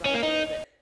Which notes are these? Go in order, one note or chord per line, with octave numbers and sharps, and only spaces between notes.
C#4
A#3
D#4